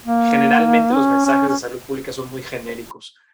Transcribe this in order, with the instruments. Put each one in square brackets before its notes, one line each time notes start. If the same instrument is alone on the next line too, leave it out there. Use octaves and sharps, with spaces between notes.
[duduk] A#3
C#4
C#4
C#4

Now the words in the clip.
generalmente los mensajes de salud pública son muy genéricos,